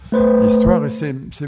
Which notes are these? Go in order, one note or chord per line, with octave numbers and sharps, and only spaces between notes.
A3 B4 C5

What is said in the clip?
l'histoire. Et c'est